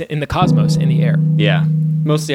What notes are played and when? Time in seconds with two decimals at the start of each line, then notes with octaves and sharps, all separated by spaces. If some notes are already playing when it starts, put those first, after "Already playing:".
0.42 D#3 F#3 G3 B3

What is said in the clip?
in the cosmos in the air. yeah. Mostly,